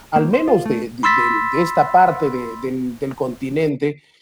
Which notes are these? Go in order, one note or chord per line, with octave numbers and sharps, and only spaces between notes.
A#3
C5
F4
A3
B5 C6 E6 A6 B6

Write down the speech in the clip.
Al menos de, esta parte del, continente.